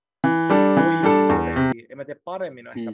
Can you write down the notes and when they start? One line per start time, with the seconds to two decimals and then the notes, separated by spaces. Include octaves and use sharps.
0.24 E3
0.50 G3 D4 A4
0.77 E3
1.03 G3 D4 A4
1.29 E2
1.56 C3